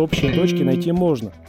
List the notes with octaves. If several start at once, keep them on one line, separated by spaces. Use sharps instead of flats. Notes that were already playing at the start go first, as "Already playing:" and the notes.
D3
D#3
C3
B2
F3